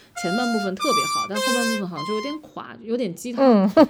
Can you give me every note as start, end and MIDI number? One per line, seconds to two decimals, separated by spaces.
0.17 0.67 77
0.80 1.22 86
1.34 1.78 72
1.96 2.33 84